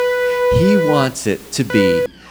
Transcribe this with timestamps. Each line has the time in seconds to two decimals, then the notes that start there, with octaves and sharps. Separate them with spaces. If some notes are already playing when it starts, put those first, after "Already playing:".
Already playing: B4
1.70 B4